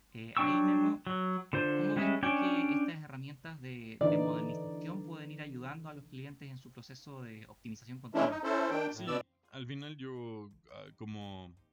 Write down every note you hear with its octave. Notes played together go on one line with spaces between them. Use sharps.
F#3 D4 G5 C#6 E6
F#3
D3 F4 C5
G3 G#3 C#4 E5
C#4 D4 D5 G5 G#5
D3 E3 D#4 D5
E3 G#3 A3 C#4 D4 E4
D#4
C#4 E4 A4 C5
D#3 D4 G5
A2
B2 B3 D5 E6